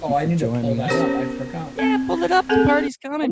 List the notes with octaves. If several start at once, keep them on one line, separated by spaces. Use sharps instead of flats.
B3 C#4 G4 A#4 C5 C#5
C4
C4 G#4 A4 F#5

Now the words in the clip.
Oh, I need to pull joining that up. I forgot. Yeah, pull it up. The party's coming.